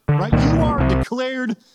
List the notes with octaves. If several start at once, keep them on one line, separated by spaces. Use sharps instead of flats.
D3
C2 A#2 D#3
C2 C3